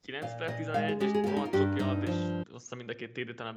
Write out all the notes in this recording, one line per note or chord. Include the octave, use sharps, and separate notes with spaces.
A#2 F5
A#2 D#5
G#3 F5
G#4
G#3 G4
G#4
F4
A#3 G4
D#4
F4
G2 G4
G2 D#4
F3